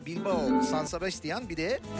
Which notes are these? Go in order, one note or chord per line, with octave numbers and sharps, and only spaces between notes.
G3 A3
B3
C4 D4 A4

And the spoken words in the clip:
Bilbao, San Sebastian bir de